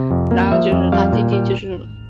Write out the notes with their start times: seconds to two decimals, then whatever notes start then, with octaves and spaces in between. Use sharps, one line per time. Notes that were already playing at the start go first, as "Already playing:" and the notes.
Already playing: C3
0.11 F2
0.31 A#3
0.51 F3 E5
0.72 F2
0.92 G3 F5
1.12 A#2
1.32 G3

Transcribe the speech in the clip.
然后就是他弟弟就是。